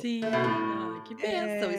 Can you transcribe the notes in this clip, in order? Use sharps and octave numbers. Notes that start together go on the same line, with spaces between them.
A3
B2
A2